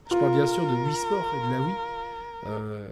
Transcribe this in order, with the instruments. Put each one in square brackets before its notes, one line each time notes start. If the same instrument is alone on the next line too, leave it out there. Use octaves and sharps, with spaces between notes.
[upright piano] F4 [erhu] A#4